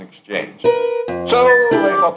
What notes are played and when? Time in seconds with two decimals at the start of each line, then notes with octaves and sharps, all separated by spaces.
0.64 A#4 B4
1.08 F2
1.48 A6
1.71 D4 E4 G4 D5
1.91 D6